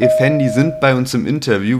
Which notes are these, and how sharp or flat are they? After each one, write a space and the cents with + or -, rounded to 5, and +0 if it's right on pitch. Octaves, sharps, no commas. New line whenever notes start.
D#5 +10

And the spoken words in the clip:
Effendi sind bei uns im Interview.